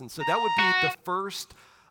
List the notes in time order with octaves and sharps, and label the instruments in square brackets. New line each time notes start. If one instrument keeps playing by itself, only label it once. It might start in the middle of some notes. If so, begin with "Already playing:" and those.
[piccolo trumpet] A#5
[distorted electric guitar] F#4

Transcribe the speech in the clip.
And so that would be the first